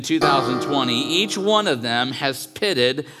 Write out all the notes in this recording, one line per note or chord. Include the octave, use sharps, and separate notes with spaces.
D#3 F3 G3 F#4 G#4 D5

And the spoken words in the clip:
2020. Each one of them has pitted